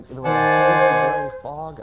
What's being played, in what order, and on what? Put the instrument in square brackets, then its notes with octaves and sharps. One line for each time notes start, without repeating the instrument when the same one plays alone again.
[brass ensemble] D#3 [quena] C5 [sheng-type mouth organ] D5 F#5 A5 [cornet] G#5